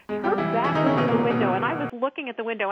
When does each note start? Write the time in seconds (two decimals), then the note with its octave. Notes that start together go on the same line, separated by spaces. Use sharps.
0.09 G#3
0.24 G3 G4
0.38 E3 E4
0.64 E3 E4
0.75 D#3 D#4
0.86 C#3 C#4
0.97 B2 B3
1.08 A#2 A#3
1.30 B2 B3
1.41 B2 B3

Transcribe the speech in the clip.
her back was to the window, and I was looking at the window.